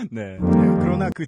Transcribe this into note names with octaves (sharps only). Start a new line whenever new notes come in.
F2 D#3 G3 A#3